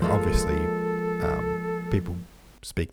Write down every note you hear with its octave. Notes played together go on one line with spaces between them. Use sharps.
F3 G#3 A#3 A4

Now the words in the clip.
know, obviously, um, people speak